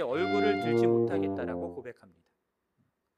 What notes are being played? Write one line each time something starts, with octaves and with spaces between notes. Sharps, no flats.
G2 F5
A#2
G2
F2